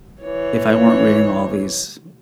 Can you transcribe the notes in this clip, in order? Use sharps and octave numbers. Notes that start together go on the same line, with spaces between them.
E3 C#5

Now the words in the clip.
if I weren't reading all these